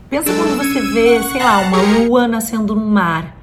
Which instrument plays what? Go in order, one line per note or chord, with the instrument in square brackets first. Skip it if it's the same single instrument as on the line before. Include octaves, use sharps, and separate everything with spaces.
[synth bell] F#3 D4 [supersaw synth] G#3 A4 [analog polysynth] E6
[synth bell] C#4 [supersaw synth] G#6 D#7
[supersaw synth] F#5 C#6
[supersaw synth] F#5 A5 A#5 [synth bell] G5 C7 [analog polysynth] F#6
[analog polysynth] G4 G#4 A#4 [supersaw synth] A#5 C#7